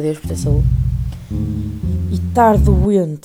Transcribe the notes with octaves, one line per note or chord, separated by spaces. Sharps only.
F2
F1 A#1
D2 G#2
F2 F#3
G1 C#2 C3